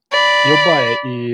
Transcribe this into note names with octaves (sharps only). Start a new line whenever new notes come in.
D5 B5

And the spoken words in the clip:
jobber jeg i